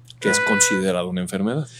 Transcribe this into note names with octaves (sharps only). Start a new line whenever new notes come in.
B4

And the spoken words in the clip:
que es considerado una enfermedad.